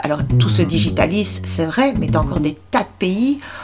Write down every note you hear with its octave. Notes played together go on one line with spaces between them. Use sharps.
C#3
B2
A2
G#2
F#2
G#2
F#2
F#2
G#2
A2
C#3
D3